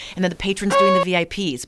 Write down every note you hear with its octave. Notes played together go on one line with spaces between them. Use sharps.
C#5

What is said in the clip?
and then the patrons doing the VIPs.